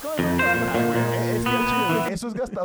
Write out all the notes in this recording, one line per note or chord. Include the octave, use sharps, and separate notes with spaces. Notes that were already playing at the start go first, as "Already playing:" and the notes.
F2
C5
A#2
A#2
A#2
B3
E3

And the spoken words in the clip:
¿Cómo ves con este vato? Ay, güey, eh, es que al chile, güey, eso es gastado.